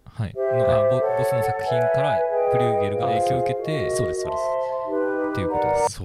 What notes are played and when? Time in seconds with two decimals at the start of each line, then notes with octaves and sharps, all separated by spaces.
0.35 G4 C5 E5
0.99 A4 C#5 F#5
1.64 B4 E5 G#5
2.28 G#4 B4 D#5 G5
2.92 F4 G#4 C5 F5
3.56 F#4 A#4 D#5
4.21 C5 E5 A5 C6
4.85 D#4 G4 B4
5.50 A#4 D5 F#5 A#5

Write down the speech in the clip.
はい。の、はい。あボボスの作品からブリューゲルが影響を受けてそうです。そうです。っていうことなんですか？